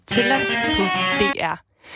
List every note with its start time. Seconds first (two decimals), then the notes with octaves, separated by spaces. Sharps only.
0.12 G3
0.35 G4
0.49 A#3
0.64 D#4
0.80 F#4
0.95 F#3
1.12 C#4